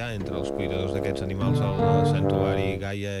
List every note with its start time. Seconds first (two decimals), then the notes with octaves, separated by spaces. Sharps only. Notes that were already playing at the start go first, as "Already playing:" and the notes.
0.20 C#2 E4
1.41 B2 D3
1.79 G#2 A#3
2.21 G2